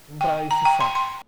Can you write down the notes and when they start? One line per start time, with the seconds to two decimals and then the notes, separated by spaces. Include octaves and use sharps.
0.21 G5
0.51 A#5
0.65 G5
0.80 C6
0.95 C6